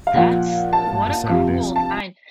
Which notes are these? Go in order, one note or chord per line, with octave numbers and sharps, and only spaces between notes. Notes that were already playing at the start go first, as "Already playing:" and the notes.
F5
A#2 F3 F#5
A5
C3 F3
A5